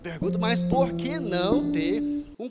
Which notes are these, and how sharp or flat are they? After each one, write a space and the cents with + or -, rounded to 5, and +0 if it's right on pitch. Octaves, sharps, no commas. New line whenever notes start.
F3 +15
E3 +40
D4 -15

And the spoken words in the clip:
pergunta, mas por que não ter um